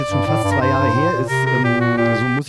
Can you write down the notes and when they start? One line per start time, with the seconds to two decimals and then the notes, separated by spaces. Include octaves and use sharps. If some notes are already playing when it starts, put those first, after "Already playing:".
Already playing: D5
0.09 G2
0.26 A2
0.44 G2
0.51 A#4
0.61 G2 C5
0.78 G2
0.95 A2
1.12 A#2
1.29 C3 A#4
1.46 A#4
1.63 A#2 G4
1.80 F#4
1.97 A#2 G4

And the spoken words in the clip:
jetzt schon fast zwei Jahre her ist, ähm, so muss